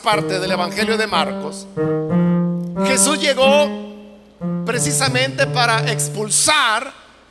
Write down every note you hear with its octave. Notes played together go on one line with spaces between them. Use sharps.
D#3
G3
G#3
G3
D#3
F3
G3
G#3
F3
D3
C3
D3
D3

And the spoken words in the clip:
parte del Evangelio de Marcos, Jesús llegó precisamente para expulsar